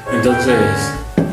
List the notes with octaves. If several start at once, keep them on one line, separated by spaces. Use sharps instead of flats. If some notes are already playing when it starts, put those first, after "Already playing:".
G#3 E4 C5 C#5
E2 F#4 A4 B4 G5
D3 C#4